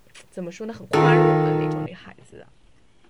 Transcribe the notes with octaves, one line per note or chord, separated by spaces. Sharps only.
D#3 F4 A4